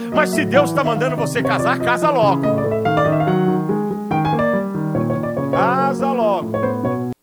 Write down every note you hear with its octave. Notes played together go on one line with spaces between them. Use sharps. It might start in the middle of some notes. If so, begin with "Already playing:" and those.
Already playing: A#3
F#3 D#5
A2 E5
E3 F#5
D#3 D5
E5
D#3 F5
E5
C3 D5
C3
C#5
F3 D5
F3 D#5
E3
C#3
A2 D#5
D5
A3
E5
D#3 F5
D5
D#3 D#5
E5
F5
F#3 F#5
D#3
G#3
G#3
D#3 G5
G#5
A#3
D5
G3
D#3
A#2 C#5
C#5
A#2
D5
C#3 C#5
C#5
F#3 C5
A#3
A#3
F3
A2
C#5
B3 C5
B2 C#5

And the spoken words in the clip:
Mas se Deus está mandando você casar, casa logo. Casa logo.